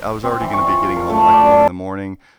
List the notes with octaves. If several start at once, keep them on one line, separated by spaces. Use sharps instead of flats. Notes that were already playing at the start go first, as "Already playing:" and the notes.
C4
E3
C#6
F4
F4
A#4
A3
D5
A5